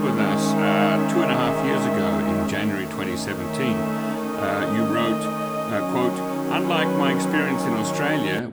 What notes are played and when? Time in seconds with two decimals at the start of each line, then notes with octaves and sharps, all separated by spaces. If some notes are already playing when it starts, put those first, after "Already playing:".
Already playing: D#3 G#3 C#4
0.19 E5
2.59 D#3 A3 C#4
3.39 E5
4.19 D#5
5.79 D#3 F#3 C#4
6.61 B4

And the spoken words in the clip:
with us two and a half years ago in January 2017, you wrote. Uh, quote, unlike my experience in Australia,